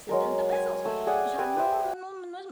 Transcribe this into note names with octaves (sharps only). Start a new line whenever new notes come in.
F#3 G#3 A#4
G#5
A3 E6
G#4 D5 F#5 G#5
G4 B4 D5 G#5
B4 C5 E5